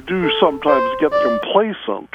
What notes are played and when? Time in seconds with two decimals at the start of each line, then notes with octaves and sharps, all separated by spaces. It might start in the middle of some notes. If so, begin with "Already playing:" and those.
0.23 A4
0.68 C5
1.12 D5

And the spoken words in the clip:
do sometimes get complacent.